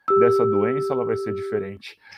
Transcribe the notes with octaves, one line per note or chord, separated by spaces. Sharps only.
G4 E6